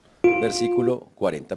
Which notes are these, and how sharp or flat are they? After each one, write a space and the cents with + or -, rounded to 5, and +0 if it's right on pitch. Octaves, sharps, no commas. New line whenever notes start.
F4 +15